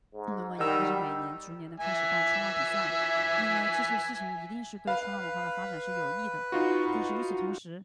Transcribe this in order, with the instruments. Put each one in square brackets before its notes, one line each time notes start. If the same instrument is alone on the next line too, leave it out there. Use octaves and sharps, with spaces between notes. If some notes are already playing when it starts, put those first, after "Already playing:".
[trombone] G#2
[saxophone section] D#3 [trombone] G3 [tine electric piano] F#5 E6
[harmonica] E5 G#5
[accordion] B4 [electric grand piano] F5
[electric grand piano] D#4 F4 F#4